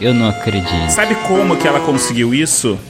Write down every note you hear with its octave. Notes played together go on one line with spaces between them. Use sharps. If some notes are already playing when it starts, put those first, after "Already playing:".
F5
E2
A3
C#3 F4
E3
B2 B5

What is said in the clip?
Eu não acredito. Sabe como que ela conseguiu isso?